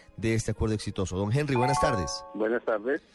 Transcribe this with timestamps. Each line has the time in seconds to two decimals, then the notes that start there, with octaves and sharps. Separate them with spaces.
1.56 A5
1.63 F#5
1.70 A5
1.77 C#6
1.84 C#5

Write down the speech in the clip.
de este acuerdo exitoso. Don Henry, buenas tardes. Buenas tardes.